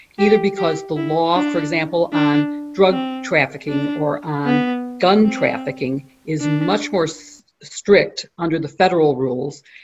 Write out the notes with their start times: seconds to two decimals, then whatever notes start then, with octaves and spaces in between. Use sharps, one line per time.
0.19 G4
0.58 G4
0.97 E4
1.35 D4
2.13 D4
2.90 C4
3.68 D4
4.46 B3
5.23 C4
6.40 D4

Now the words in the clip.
either because the law, for example, on drug trafficking or on gun trafficking is much more strict under the federal rules,